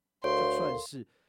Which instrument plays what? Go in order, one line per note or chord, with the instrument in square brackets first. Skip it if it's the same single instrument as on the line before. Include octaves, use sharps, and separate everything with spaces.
[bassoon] D2 [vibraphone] A4 A#4 F5 [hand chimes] C#5 [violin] C6